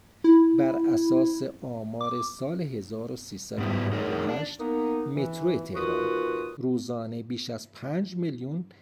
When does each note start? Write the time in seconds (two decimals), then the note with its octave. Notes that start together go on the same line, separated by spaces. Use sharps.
0.24 E4
2.01 D6
3.58 G#2 G3 B3 E4
3.92 D#4 G#4 A#4 C#5
4.29 D4
4.60 A#3 B3 D#4
5.16 E3
5.75 D#2 A#2 F4 F#4 B4 D#6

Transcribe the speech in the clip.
بر اساس آمار سال 1398 مترو تهران روزانه بیش از 5 میلیون